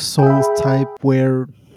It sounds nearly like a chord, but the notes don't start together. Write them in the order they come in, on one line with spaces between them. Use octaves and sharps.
G5 G#4 E5 B5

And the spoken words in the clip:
Souls type where